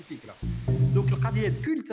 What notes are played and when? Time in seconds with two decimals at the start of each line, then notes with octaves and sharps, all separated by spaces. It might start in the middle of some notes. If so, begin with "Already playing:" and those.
0.42 A#1
0.68 B1 C3